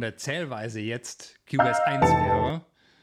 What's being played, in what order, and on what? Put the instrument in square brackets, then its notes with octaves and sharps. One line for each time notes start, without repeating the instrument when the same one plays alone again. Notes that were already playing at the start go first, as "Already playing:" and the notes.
[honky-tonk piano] D#5 F5 A#5 E6 G6
F1 E3 G4 A5 C#7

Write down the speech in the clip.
der Zählweise jetzt Cubase 1 wäre.